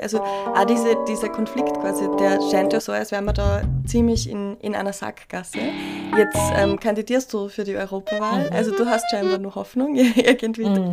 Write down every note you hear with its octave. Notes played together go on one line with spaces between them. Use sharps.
G3
A#3
B5
C#4
E4
D3
B4
G3
D5
D#3
A#1 D#3
F2 G#2
F1 D2
F1
E2
A#2
G3 D4 E4 C#7
D#4 G#5 F6 A6
F1 B3 D#4 D#5 G#5 B5
E4 E5
D#5
C6
D5
B4
G4
F5
F5
F#4